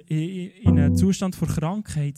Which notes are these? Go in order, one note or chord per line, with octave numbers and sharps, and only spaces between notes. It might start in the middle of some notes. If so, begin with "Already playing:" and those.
F#2 F3 B3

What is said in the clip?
in einem Zustand von Krankheit